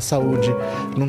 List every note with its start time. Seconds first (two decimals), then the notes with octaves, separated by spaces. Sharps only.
0.20 A#2 G#3 C#4 A#4
0.33 B4
0.47 C#5
0.60 E5
0.73 C#3 G#3 C#4 C#6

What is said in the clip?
saúde, não